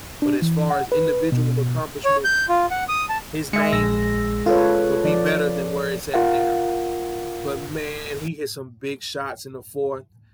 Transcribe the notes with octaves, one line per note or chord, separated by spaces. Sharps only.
D4
E3
F#5
B4
B2
C#5
G6
F4
F#5
D#6
A5
G#3 E5 C#7
A#1 E6 A#6
F4 A4 B4 C#5
F3 D5
F4 A#4 F5 F#5